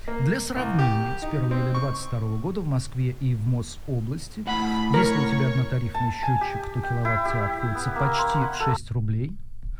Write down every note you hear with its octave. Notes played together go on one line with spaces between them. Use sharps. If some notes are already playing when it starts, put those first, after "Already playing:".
A#3
C2
G4
D#4
C4
C#6
A2 F#5 B5
A#4 C#5 C#6
A5
G#5
G4
G5
E4
G4
B3
A#3
C6
F#5
A4